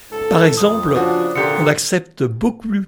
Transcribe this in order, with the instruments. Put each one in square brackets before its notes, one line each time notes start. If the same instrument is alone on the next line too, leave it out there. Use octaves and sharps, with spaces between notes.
[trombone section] C#2 G#2 A4
[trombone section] F2 [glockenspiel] D#6
[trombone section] C#3 F#3 D4 [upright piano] F3 F#4
[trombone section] A#2 [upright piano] D3 G4 [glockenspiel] C#7